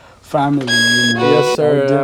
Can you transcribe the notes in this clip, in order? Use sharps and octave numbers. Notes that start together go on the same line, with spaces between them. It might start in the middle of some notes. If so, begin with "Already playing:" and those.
G#6
F#4 B4